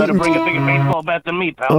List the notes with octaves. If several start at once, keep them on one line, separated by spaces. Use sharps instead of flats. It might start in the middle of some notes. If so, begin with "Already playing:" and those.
E4
C#3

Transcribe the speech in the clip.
better unt- bring a bigger baseball bat than me, pal.